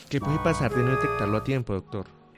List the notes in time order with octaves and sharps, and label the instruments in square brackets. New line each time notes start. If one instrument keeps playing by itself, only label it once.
[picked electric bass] B1 G2 [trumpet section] D#4 B4 C#6
[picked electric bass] A#1 [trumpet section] A3 D5 D#6 [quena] G#4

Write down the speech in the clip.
¿Qué puede pasar de no detectarlo a tiempo, doctor?